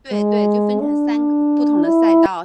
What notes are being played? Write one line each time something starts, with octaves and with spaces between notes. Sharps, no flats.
G#3
D4
E4